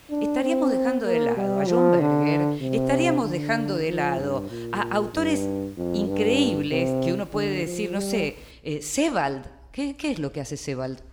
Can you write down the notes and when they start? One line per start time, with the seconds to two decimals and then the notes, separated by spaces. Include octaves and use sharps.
0.10 D4
0.41 C4
1.04 A#3
1.37 G3
1.68 F3
1.99 D3
2.61 C3
3.25 D3
3.88 F3
4.19 G2
4.50 A#2
5.14 G2
5.76 F2
6.08 G2
6.71 C3
7.33 D3
7.65 F3
7.96 G3